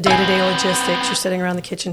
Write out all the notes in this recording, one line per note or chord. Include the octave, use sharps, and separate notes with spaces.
B3 C4 E4 G#5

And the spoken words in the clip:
day to day logistics. You're sitting around the kitchen